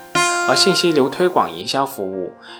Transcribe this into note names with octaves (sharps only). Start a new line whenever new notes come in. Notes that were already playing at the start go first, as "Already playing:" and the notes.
F4